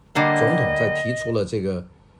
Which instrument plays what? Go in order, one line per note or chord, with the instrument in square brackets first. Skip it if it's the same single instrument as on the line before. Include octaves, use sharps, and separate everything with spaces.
[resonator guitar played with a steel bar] D3 G3 A#3 [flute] D#5